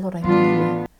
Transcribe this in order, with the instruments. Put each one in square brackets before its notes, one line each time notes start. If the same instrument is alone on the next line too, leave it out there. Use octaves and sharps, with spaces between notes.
[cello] A2 B3 [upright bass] E3 [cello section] D4 F4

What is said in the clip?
hvor der ingen liv er.